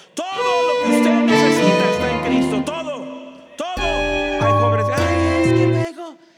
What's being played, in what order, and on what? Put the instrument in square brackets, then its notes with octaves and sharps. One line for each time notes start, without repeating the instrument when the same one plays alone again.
[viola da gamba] B4
[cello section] A#3 D4
[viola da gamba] D3 A4 [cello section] E4
[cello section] F3 G3 [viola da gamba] B4 D#5
[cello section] D#2 F4
[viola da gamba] C4
[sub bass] E1 [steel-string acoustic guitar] D4 [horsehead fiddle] G4 G#5
[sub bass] G#2 [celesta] D5 C#6
[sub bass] F2 [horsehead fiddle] C4 C5 [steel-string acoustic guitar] E4 F5
[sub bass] A#2 [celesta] F#4